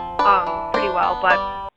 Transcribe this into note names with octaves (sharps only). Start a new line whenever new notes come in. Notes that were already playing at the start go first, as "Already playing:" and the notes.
Already playing: F3 C4
D4 B4
E3
D4 C5
B3
G3 D5